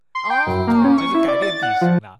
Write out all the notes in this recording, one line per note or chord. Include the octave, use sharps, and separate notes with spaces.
C6
G5
F#2
A#3
C#4
C#6
E4
D5
A6
F#5
F3